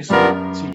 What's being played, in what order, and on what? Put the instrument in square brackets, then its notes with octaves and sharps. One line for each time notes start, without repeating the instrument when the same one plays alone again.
[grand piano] F#2 [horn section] G3 B3 D4 F4 A#4